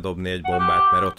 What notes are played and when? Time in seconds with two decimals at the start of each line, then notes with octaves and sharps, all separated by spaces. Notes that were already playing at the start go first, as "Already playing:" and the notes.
0.45 F#5
0.52 F#4
0.59 G4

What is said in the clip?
dobni egy bombát, mert ott